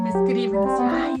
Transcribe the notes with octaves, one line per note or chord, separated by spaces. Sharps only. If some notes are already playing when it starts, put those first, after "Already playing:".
Already playing: F#3
G4
G3
C4
B3
C4 E4